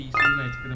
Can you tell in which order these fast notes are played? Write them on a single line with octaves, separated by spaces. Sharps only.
D#6 C7 A6 E7 F6